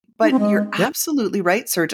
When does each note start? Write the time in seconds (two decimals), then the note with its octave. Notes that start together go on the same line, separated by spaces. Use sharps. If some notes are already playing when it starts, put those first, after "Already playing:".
0.22 D#4
0.31 C4
0.39 G#3